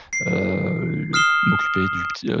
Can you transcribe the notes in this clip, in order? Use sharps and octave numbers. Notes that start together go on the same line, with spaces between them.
C7
D#6 F6 C7 E7 G7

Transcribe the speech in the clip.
euh, m'occuper du euh,